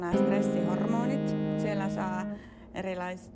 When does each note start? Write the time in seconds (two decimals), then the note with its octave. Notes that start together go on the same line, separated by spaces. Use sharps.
0.13 D#3 G3 G#3 B3 C4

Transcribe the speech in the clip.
nämä stressihormonit, siellä saa erilais,